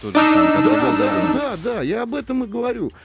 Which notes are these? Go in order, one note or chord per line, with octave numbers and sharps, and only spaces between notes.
D4 D#4 E6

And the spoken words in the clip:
тот же самый, который да, гол да, забил. Да, да, я об этом и говорю.